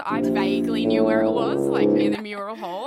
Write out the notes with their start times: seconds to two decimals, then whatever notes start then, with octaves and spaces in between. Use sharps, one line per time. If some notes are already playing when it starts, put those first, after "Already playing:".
0.11 A#1 C3
0.84 A2
1.33 C#2
1.80 G#2